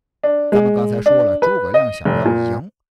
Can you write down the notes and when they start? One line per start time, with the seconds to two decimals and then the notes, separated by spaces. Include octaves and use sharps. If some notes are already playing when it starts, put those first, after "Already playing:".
0.23 D4
0.52 G#3
1.06 D4
1.42 B4
1.74 D#5
2.05 F1
2.25 A#2